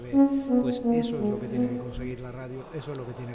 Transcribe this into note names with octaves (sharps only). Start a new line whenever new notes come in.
C#4
B3
A#3
G#3
B3